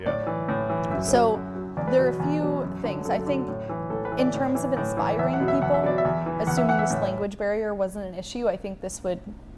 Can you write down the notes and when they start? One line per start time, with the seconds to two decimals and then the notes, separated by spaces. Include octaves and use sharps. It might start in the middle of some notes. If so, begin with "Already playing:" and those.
0.06 A2 D5
0.27 E3
0.48 A2
0.70 E3
0.91 F#2 E5
1.13 F#3
1.34 F#2
1.55 F#3
1.77 E2 D5
1.88 B4
1.98 B2 F#4
2.01 F#3
2.20 E2
2.41 B2 F#3
2.63 F#2
2.84 D3 F#3
3.05 F#2 A4
3.26 D3 F#3
3.48 A2
3.69 E3
3.90 A2 A4
4.05 B4
4.12 E3
4.19 D5
4.34 A2
4.55 E3
4.77 A2
4.97 E3
5.19 E2 E5
5.33 F#5
5.40 B2 F#3
5.48 E5
5.62 E2 F#5
5.74 E5
5.83 B2 F#3 D5
5.98 E5
6.05 E2
6.26 E3
6.47 E2 F#5
6.57 E5
6.68 E3 F#5
6.79 E5
6.90 A2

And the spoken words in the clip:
yeah remember that. So there are a few things. I think in terms of inspiring people, assuming this language barrier wasn't an issue, I think this would